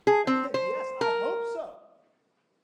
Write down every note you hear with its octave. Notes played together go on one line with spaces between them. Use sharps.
G#4
C4
C5
A#4